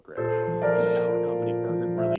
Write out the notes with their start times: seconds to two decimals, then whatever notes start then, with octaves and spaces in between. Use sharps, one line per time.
0.17 A#2 A4 C5
0.47 F3
0.62 A#4 D5
0.78 A#3
1.08 F4
1.38 A#2
1.68 F3
1.97 A#2 C5 E5